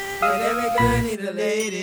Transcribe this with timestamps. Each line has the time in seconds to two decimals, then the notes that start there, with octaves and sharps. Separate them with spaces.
0.22 F5 D#6 E6
0.78 B1 A#2 B5